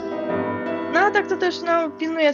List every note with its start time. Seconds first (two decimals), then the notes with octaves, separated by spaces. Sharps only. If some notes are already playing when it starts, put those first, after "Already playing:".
Already playing: G#2 G3 B3 E4 G4
0.11 D#4
0.29 G2 G3 B3 D#4
0.66 E4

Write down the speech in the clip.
No a tak to też no, pilnuję